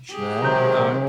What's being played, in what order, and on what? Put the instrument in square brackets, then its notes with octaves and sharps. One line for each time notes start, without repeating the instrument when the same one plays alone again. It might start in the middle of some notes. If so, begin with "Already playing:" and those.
[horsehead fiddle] G4 G#4
[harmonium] C3 [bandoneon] D#3 F#3 G#3 [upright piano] A#5 G6